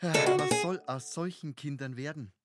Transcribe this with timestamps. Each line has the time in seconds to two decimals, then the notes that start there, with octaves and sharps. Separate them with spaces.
0.14 D2 C#3 G#3 A4
0.26 F#4
0.39 F#4
0.51 G#4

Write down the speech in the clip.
Was soll aus solchen Kindern werden?